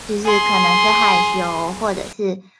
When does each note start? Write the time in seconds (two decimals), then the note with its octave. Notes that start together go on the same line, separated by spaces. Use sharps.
0.25 G#4 C6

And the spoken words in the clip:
就是可能是害羞，或者是